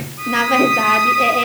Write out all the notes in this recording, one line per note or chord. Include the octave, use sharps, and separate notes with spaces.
D#6 B6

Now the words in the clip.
na verdade, é.